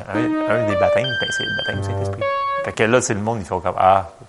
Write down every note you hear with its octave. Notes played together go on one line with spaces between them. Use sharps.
D#4
D5
G6
G2
C#5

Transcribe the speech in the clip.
un, des baptêmes, ben, c'est le baptême du Saint-Esprit. Fait que là, c'est le monde, il faut comme Ah,